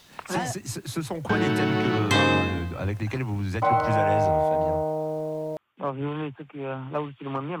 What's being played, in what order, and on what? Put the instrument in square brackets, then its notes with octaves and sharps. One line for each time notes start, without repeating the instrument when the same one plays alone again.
[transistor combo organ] A2 F#3 [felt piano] D#3 G6
[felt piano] G#2 A#3 D#4 [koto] C#3 C5
[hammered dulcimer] D#3 E5 F#5 C6